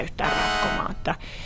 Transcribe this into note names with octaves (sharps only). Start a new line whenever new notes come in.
G#3 A3 D#4 E5 F#5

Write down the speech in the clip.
yhtään ratkomaan. Että,